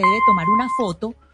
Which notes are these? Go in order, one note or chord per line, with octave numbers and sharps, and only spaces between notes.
C6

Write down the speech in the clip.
debe tomar una foto